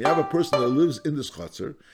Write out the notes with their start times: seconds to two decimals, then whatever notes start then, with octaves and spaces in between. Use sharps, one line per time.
0.05 G4
0.53 D5